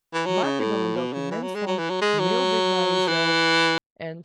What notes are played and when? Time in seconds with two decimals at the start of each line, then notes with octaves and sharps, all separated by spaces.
0.14 E3
0.26 F#3
0.43 C#3
0.60 A2
0.96 B2
1.13 C#3
1.31 E3
1.43 F#3
1.55 G#3
1.67 F#3
1.79 E3
1.90 F#3
2.01 G#3
2.20 F#3
3.07 E3